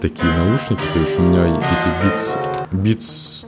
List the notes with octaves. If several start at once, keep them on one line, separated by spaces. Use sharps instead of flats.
G#3 A#3 C4
C#3 G4 D5
A3 A#3
E3 D#5 F#5
A2 A4 C5 D#5
C#3 F#4 C5